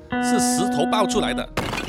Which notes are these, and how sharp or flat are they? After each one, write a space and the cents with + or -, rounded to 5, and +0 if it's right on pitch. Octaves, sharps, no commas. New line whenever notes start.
B3 -5